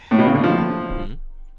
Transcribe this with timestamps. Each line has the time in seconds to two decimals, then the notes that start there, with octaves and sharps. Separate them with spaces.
0.11 A2
0.19 B2
0.26 C#3
0.35 D3
0.44 F3